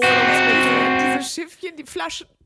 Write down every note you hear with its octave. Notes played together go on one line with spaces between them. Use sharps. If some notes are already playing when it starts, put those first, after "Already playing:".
C4 F#4